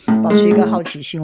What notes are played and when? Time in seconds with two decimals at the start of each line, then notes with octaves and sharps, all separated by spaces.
0.08 A2
0.30 G#3
0.51 A2